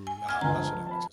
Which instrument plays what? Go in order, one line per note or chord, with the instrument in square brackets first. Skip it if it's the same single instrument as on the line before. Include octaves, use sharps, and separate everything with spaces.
[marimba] G#5
[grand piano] F#5 G#6 [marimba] G#5 F6
[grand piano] G1 C#2 [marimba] A#5
[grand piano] F3 A5
A5 B5